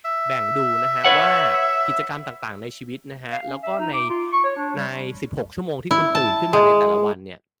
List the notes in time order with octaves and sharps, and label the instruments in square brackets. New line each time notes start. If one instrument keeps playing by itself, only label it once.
[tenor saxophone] E5
[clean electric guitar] B4 C#5 F#5
[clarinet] F5
C#4
E5
D#4
D6
F4
C#6
C#5
D4
G3
[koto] E4
A5
G#3